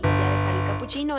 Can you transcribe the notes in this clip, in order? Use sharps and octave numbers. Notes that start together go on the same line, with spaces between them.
G1